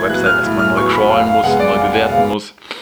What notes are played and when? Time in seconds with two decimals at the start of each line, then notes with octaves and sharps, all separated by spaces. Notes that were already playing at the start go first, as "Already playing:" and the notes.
Already playing: A2 G#6
0.09 F#3 B3 F#6
0.26 F6
0.43 A2
0.59 F6
0.77 F#3 B3 C#6
0.92 B5
1.09 F#2 F5
1.27 F5
1.43 C#3 G#3 B3 F#5
1.60 D5
1.76 F#2 F5
1.93 F#5
2.09 C#3 G#3 B3 F5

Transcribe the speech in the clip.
Website erstmal neu crawlen muss, neu bewerten muss.